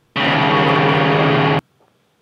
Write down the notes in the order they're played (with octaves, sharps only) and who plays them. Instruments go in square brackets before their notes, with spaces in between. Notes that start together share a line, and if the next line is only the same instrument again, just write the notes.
[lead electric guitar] D#2 C#3